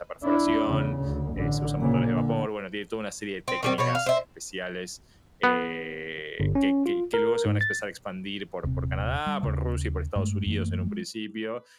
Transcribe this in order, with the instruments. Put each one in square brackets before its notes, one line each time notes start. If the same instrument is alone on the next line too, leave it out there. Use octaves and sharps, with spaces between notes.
[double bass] D4 E4
E2 C#3
D2
A1 D3
A#2 C#3
D3
[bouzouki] C4
D#3 G3 C4
B2 F#4 C#5
F5
C5 E5
[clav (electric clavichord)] B3
[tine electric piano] G1
C#4
F4
A#4
G#2
A6
[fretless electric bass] D#1 C3 C4
G3
D#2 C#3
G2 G#3 A3
F#2 E3 A3 A#3
G#3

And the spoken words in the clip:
a perforación, eh, se usan motores de vapor, bueno, tiene toda una serie de técnicas especiales eh, que, luego se van a empezar a expandir por, por Canadá, por Rusia y por Estados Unidos en un principio.